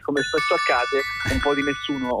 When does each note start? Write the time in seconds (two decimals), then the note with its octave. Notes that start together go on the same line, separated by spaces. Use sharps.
0.17 F#6 A6
0.38 D6 A6 C#7
0.58 D6 A6
0.79 F#6
0.99 D6 B6
1.20 F#6
1.41 F#6
1.62 F#6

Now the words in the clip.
come, spesso accade, un po' di nessuno,